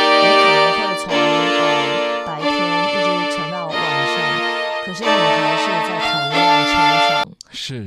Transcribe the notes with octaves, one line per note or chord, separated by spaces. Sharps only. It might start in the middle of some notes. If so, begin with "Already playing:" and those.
Already playing: A#3 D#4 G4 D5
A#3 D4 F4 A4 D5
D4 A4 D5
A#3 F4 A4 D#5
A3 D#4 A4 D5
F5
D4 A4 F5